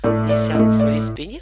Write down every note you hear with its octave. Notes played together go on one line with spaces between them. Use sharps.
A2 A3 D5
D5
A2 A3 D#5
D5